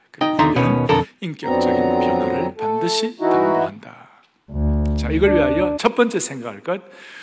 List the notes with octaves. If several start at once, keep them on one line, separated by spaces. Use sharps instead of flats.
D#4 D#5 G5
D#2 D3 D#4 E5 A#5 C6
D#2 B2 D#3 B3 C#4
B1 F2 D3 A4 A#4
F2 D3 F#3 B3 C4 A#5
A3 A4
E3 D#4 E4 F#4
D2
D4